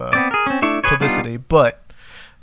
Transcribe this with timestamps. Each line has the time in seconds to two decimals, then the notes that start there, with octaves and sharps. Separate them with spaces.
0.13 B3 C4 D5
0.31 G#4 A#4
0.47 C4 C#4
0.62 A3 D4 E4 C#6
0.84 G#4 B4 C#5
1.00 G3 B3 D4 D#4 F4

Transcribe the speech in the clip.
uh, publicity, but